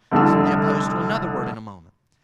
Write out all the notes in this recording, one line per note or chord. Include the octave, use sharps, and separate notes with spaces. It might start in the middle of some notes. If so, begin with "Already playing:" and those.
F1 C2 D3 E6